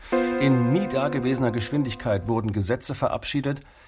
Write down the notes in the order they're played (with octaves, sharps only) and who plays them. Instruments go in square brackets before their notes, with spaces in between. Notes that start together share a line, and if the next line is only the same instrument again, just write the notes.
[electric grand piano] B3 F4 C5